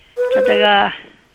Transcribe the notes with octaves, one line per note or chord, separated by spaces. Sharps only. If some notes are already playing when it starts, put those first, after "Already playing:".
B4
C5
B4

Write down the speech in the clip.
叫这个